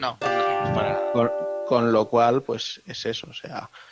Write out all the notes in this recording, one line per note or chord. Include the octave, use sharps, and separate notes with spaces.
D4 F4 G4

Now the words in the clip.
No, no, para nada. Con, con lo cual, pues es eso, o sea,